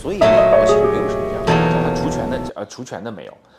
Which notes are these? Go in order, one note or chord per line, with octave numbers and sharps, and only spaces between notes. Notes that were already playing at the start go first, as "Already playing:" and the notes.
A#2 F#3 A3 E5
D#5
C#5
G#4
G4
E2 B2 F#3 A#3 D#4 A4